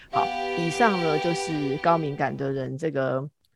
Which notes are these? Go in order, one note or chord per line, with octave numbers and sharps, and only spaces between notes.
B3 G4 F5 F#5